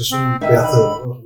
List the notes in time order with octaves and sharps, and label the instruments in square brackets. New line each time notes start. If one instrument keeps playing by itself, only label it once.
[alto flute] C4
[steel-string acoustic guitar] D3 D#3 D#4 [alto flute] E5
[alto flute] B5